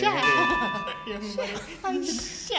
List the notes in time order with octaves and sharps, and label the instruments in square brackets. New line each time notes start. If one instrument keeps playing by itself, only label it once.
[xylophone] B5 D6 A6 D#7 E7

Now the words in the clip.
Aisyah. Yang baru. Aisyah.